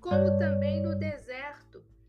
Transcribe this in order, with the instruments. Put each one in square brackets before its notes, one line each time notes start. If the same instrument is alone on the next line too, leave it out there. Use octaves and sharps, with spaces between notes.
[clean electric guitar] G2 [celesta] C#5 D5